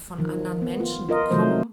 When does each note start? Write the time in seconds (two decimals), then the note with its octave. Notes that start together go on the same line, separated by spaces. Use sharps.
0.18 D#3 F3
0.62 B3
0.80 F4
1.09 F4 A#4 D#5
1.30 C3 D#3 F3 F#3 A3 C5